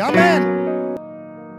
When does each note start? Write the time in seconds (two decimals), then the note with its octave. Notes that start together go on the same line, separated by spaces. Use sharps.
0.08 B3
0.14 F#3
0.19 C#4